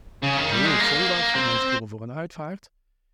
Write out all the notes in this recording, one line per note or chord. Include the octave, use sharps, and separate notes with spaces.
C#3
D#3
G3
G#3
A#3
C4